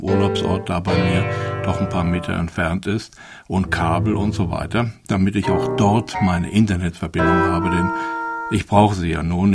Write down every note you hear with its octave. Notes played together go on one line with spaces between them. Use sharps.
G2 G3 A3
G2 A#2 D3
E2 G#2
B1 D#3 D4 G4 A#5 B6
F#5 A#5 A#6 C7 C#7
G3 E4 B4 G5
A#4